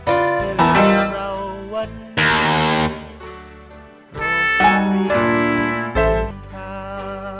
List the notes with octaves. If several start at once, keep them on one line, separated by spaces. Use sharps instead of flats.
C#3 B3 F4 D5
E2 E4 A#4 A5
D#3 F3 G3 D#5 F#5 E6
D#2
A4
G3 D#4 F#4 F#5 G#5
A#2 D4 E4 D5
A1 A4 C5 E5